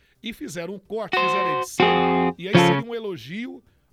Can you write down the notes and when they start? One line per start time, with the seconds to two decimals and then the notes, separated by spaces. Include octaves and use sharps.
1.13 F#4 C5
1.80 F2 C4 F#4 G#4
2.55 C#3 F3 C#4 F4 A4